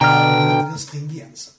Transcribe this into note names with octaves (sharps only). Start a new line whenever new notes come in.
B2 D3 G5 A#5 F6